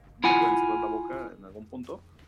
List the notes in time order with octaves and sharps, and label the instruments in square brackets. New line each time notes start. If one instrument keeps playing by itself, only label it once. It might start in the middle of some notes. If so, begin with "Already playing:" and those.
[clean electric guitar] E4 F4 F#5 G#5